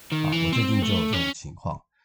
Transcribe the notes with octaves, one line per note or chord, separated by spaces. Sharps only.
D#3
E3
C4
A3
C#4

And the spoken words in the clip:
啊。我最近就有这种情况，